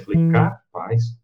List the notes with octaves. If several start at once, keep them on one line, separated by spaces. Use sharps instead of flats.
E3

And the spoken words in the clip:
Eu falei, capaz,